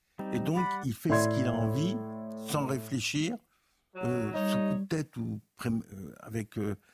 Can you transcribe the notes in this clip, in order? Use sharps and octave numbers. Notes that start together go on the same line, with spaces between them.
G3 C4 D#4
G3 D5 F#5 B5
A2 E4 D5 C6 G#6
F#3
G3 D#4 C#5 D#5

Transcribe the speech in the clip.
Et donc, il fait ce qu'il a envie, sans réfléchir, euh, sous coup de tête ou euh, avec